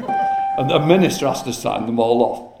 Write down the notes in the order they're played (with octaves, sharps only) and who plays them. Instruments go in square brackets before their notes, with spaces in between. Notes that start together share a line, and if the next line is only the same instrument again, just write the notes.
[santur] G5